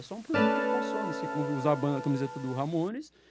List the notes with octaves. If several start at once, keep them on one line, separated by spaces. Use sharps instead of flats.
A3 C#4 B4 D5 A5 F6